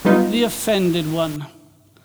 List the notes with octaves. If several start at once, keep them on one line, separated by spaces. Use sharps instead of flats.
F#3 G3 B3 D#4 F4